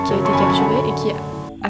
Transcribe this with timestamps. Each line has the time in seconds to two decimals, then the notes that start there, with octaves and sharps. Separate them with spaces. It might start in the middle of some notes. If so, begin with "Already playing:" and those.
Already playing: F#2 A5 C#6
0.09 C#3 F#3
0.25 F#2 A5 C#6
0.33 G#5 B5
0.41 C#3 F#3 A5 C#6
0.50 G#5 B5
0.58 D3 F#5 A5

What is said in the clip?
qui a été capturé et qui, à